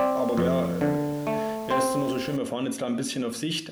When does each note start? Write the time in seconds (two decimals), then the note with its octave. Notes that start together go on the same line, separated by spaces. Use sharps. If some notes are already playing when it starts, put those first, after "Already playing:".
Already playing: C4 D5
0.37 F2
0.81 D3
1.27 A3
1.70 C4 C5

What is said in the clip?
Aber wer, wer ist immer so schön, wir fahren jetzt da ein bisschen auf Sicht.